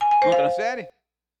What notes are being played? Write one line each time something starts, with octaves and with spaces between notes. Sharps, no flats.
G#5
G#5
C5
F5